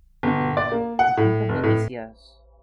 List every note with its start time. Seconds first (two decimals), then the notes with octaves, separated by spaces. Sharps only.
0.23 G1
0.57 D5
0.72 A#3
0.99 F#5
1.17 A2
1.49 F1
1.63 A2